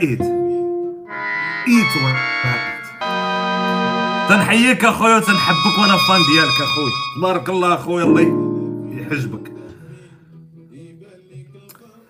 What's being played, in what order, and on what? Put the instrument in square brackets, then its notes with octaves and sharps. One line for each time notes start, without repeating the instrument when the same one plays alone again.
[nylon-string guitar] F4
[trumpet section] G#3 D#4 F4 B5
G3 A4 C#6
A#3 D4 E4 F5 C#6
[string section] F#3 A#3 [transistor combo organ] D#5 G5 B5
[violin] C#6 D#6
[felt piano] A#2 D#3 G#3 D4 D#4 F4